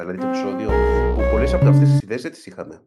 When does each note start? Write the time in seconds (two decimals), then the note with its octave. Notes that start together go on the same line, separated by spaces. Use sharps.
0.18 C4
0.69 B1 G#4 A#4
1.19 C#5
1.62 C#3 D4